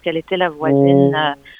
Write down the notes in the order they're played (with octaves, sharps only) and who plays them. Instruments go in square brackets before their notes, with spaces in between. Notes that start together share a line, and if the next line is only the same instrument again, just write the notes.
[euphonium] C#3